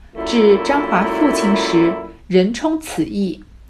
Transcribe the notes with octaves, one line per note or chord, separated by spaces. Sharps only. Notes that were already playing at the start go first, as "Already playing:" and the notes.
F#2 A#2 A3 E4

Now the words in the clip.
至张华父亲时，人充此意，